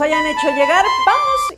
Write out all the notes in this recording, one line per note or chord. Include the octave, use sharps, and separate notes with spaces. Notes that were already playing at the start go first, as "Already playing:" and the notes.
B5
A5
B5
C6
D6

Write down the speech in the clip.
hayan hecho llegar. Vamos